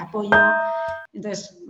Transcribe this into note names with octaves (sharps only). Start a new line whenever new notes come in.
E5 A#5 D#6 G6